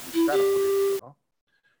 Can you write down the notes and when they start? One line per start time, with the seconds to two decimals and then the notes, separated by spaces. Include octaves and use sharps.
0.14 E4
0.32 G4